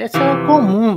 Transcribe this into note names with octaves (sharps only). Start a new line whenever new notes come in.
F2 C3 E3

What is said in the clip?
isso é comum